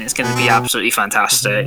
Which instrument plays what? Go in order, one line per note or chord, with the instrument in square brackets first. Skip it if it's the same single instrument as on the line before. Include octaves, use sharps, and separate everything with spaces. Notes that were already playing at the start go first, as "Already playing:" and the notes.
[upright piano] B2 [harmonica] B3
[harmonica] C4
[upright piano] B2
[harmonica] B3